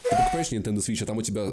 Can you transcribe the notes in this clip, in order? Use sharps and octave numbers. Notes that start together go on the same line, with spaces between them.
B4
F5
F#5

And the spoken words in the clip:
Ты покупаешь Nintendo Switch, а там у тебя...